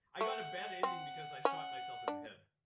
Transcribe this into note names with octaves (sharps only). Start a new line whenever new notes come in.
A3 F#5
C4 F#5
C#4 F#5
D4